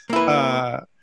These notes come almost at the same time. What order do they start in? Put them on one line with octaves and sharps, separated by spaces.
A#3 E4 B4